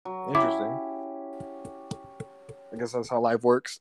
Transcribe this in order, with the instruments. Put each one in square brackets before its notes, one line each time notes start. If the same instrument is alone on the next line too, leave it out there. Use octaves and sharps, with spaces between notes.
[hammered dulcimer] F#3
[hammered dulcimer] C#4 G4 [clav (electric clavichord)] E4 [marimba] D6